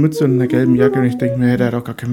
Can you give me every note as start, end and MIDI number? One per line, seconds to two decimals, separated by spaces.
0.14 0.22 70
0.27 0.45 66
0.48 0.57 63
0.62 0.73 64
0.77 0.86 68
0.90 1.01 67
1.06 1.19 59
1.19 1.34 73
1.39 1.49 59
1.54 1.65 55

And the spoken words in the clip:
Mütze und einer gelben Jacke und ich denke mir, hey, der hat doch gar keine